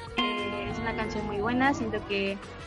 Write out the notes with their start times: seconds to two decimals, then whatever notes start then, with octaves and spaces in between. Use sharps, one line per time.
0.18 B3 F4 F5 C6
0.65 A1 D#2 A#3 A4
1.42 D#1 G#2 D#3 D4 E4